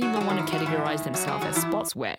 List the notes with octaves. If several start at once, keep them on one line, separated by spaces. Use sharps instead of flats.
G#2 F#3 F#4
G#4
F#3 F#4
D#3
E4
F#4
G#2
E3 E4
D#3
F#2 F#3 F#4
G#3 G#4
D#3 F#3 F#4
E3 E4